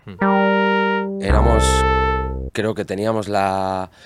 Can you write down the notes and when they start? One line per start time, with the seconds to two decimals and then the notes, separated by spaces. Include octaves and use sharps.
0.22 G3 A#4
1.29 C2 A4